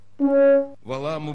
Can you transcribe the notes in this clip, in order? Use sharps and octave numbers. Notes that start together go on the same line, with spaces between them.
C#4